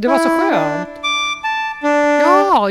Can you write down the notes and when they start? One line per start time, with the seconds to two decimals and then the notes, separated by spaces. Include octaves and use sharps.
0.07 E4
0.50 D4
1.04 D6
1.44 A5
1.83 D4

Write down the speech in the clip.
det var så skönt. Ja,